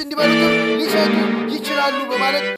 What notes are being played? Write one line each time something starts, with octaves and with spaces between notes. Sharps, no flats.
E3 A#3 A4 D5
D3 G3 G#3 A#3 B3 D#4
D4 C#5
G3 B4